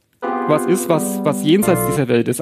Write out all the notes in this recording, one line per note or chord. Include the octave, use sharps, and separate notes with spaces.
B3 C4 F4 G4 G#4 B4
G3 B3
B1 F4 A4 D5 F5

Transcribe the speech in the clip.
was ist, was, was jenseits dieser Welt ist.